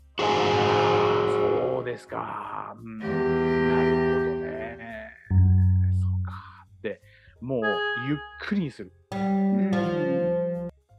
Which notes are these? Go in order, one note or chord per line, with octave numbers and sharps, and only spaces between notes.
F#4 G#4 C5 D#5 G#5
E2 G4
F#2
G#4
G3
F3